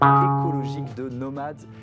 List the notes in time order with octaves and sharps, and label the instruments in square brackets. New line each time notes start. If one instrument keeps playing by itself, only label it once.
[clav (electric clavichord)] C#3